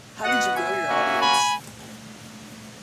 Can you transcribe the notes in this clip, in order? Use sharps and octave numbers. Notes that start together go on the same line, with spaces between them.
B3 F#4 D#5 F#5
E5 G#5
A#3 C#4 F#4
G#5 B5